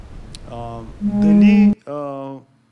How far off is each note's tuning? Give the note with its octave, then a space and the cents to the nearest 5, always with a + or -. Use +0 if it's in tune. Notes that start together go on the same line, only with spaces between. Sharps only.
G#3 -20